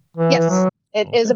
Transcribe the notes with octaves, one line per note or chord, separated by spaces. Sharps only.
E3
E3
F#3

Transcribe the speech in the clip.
Yes, it is Okay.